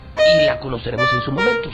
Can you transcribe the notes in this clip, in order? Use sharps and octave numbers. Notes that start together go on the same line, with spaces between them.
D#5
D5
A#4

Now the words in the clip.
y la conoceremos en su momento,